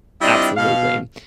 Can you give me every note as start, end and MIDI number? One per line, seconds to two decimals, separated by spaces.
0.21 0.49 55
0.21 0.49 60
0.21 0.49 62
0.21 0.49 64
0.21 0.49 65
0.21 0.49 75
0.57 0.97 47
0.57 0.97 77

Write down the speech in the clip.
Absolutely.